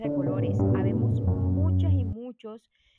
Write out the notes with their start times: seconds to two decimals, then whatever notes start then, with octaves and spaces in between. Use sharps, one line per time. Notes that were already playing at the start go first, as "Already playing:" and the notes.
0.04 D3
0.16 C#3
0.26 B2
0.38 A2
0.47 G2
0.59 G2
0.72 B2
0.84 A2
0.96 B2
1.11 F#2
1.27 F#2